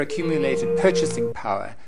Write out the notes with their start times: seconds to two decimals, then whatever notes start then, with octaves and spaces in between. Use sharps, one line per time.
0.10 A4
0.21 F3 A#4
0.42 G2
0.62 F3
0.83 F3
1.03 A#2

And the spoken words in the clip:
accumulated purchasing power